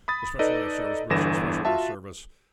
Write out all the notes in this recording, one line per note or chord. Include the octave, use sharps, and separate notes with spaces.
B5 D#6 A6
D#4 A4 B4 D5 D#5
G1 E2 D3 E3 A#6 E7
F4 F#4 E5 A5